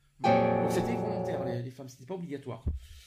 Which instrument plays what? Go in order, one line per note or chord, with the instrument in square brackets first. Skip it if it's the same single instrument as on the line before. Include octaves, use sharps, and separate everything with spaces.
[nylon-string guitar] F2 A#2 F#3 G4 G5 G#5